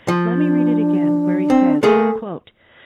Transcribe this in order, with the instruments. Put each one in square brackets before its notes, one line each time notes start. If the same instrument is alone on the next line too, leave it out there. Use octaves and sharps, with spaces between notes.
[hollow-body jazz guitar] F3
[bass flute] D4
[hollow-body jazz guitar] C4
[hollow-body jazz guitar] A3 A#3 G#4 [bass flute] A4